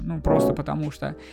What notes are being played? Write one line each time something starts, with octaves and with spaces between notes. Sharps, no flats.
C#2 B2 F#3 A3 C#4